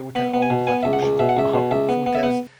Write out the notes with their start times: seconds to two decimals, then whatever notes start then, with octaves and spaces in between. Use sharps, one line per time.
0.15 B3 B5
0.34 B3
0.42 G#5
0.50 B2
0.67 B3 G#5
0.83 C#2 E5
0.93 F#5
1.03 C#2
1.19 B2 E5
1.29 F#5
1.37 C#2 E5
1.54 B2
1.71 C#2 E5
1.89 B3
2.06 B3
2.15 E5
2.23 B3 F#5